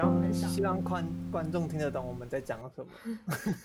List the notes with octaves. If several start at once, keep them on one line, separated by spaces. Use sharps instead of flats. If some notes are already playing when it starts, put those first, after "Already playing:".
G2 F3 C4